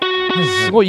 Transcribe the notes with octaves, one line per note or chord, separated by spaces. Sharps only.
F#4
F#4